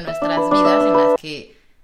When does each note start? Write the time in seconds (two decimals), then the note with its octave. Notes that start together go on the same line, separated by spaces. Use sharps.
0.07 E5
0.22 D4
0.37 B4
0.51 D4
0.65 E5
0.80 D4
0.94 B4